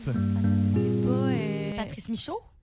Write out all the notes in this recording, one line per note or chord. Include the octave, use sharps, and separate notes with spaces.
G2 G3 A#3
G2 G3 A#3
A#2 G3 C4 F4 G#4
A#2 G3 C4 F4 G#4
D#3 G#3 C#4 G4 A#4